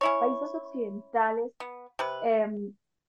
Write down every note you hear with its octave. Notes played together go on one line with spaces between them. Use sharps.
C#4 E4 C#5
B3
C3 B4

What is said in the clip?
Los países occidentales em,